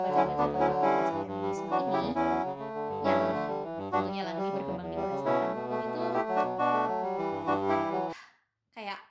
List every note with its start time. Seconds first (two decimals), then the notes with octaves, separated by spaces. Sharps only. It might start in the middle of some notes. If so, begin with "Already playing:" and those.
Already playing: F#3
0.09 D3
0.16 C#4 E4
0.23 D2
0.38 D2 B3 D4
0.53 F#3
0.60 C#4 E4
0.68 D3
0.82 G3 C#4 E4
0.97 E3
1.12 G2
1.26 G2
1.42 G3
1.56 E3
1.71 F#3 D4 F#4
1.86 C#3
1.93 E4 G4
2.00 E2
2.15 E2 C#4 E4
2.30 F#3
2.45 C#3
2.59 A3
2.75 D3
2.89 G2
3.03 G2 C#4 E4
3.19 A3
3.34 D3
3.48 G3
3.63 E3
3.78 G2
3.92 G2 D4 F#4
4.07 G3
4.22 E3
4.37 G3
4.52 C#3
4.66 E2
4.80 E2
4.96 G3
5.10 C#3
5.25 B2 C#4 E4
5.40 A3
5.55 B2
5.69 A3
5.84 B2
5.99 A3
6.14 A3 E4 G4
6.29 F#3
6.36 D4 F#4
6.44 B2
6.58 B2 D4 F#4
6.73 A3
6.88 F#3
7.03 G3
7.18 E3
7.32 G2
7.47 G2 D4 F#4
7.61 G3
7.69 E4 G4
7.76 E3
7.92 F#3